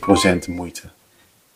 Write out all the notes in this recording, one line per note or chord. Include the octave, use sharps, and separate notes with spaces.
C#6
G5
C6
C7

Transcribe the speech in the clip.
moeite.